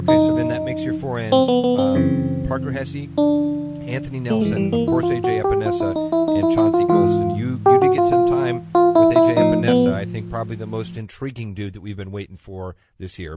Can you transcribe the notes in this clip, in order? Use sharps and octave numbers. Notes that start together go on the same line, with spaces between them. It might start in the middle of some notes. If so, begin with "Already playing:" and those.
Already playing: F#2 C#3 F3
D#4
C4
B3
B3
C4
F#2 C#3 E3
D4
A3
G2 E3 G#3
G3
A#3
E4
F4
F#4
G4
F4
E4
D#4
E4
D#4
E4
E4
F4
G#2 E3 F4
G4
F#4
F4
F4
F4
E4
E4
A2 F3 D#4
B3